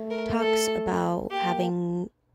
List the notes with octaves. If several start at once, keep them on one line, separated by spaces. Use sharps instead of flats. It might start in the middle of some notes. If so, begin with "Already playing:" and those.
Already playing: A3
A#4
A4
A#3 G4